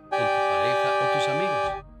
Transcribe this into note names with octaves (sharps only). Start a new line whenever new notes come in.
G4 D5 G5 G#5